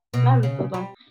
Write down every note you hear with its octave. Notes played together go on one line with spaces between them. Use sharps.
B2
C#3
G3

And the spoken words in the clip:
nem tudom.